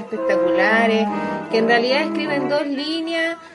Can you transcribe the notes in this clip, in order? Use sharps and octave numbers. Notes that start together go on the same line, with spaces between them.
E4 C5
G#3
G2 E3 G3 G#3 A#3 D#4
F3 G3 A#3 D4 E4
G#3 E4
D3 F#4